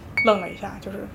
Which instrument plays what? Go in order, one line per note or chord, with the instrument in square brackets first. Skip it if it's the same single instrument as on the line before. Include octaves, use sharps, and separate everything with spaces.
[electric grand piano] C#7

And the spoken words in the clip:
愣了一下，就是